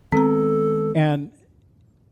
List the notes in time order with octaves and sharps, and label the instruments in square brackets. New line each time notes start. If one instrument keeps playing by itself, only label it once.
[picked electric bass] D#3 G#3 B3 [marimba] C4 A#5 [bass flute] A4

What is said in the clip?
And